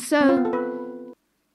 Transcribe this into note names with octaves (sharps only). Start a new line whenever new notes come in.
C4
F4
B3
A4
B4